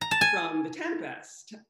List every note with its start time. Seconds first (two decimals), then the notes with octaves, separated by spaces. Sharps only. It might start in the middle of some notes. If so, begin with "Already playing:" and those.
0.01 A#5
0.11 A5
0.21 G#5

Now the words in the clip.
from The Tempest.